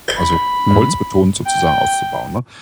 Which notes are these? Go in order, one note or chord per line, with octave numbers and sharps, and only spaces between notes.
B5
G5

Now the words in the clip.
also mhm. holzbetont sozusagen auszubauen. Ne?